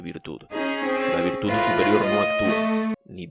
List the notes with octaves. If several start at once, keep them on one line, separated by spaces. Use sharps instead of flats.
C#4 D#4 G#4
C4
A2 F4 B4
D#5
A3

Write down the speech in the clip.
virtud. La virtud superior no actúa, ni